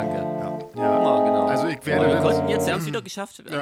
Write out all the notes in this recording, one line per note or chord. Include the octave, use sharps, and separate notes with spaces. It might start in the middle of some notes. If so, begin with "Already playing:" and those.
Already playing: D3 F3 A3
A3 C4 D#4 G#4
F#2 D3 F#3 A#3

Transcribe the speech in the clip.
danke. Ja. ja. Guck mal, genau. Also ich werde Aber wir konnten jetzt, wir haben es wieder geschafft, wir haben Ja.